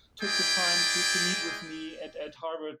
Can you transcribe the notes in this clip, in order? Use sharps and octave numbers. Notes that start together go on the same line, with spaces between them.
G#3 E4 G#4 D5 G5